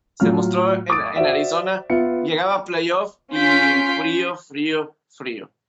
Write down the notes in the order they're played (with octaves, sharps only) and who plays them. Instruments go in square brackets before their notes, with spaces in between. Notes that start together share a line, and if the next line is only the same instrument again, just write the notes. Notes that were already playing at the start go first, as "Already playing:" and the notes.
[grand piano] A2 F#3 F4 F6
D6 D#6 A6 D7
F#4 C5 D5 E5
B3 F4 E5 C#7
[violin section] C#4 F4 C6 G6 B6 D7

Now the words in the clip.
Se mostró en, en Arizona, llegaba a playoff y frío, frío, frío.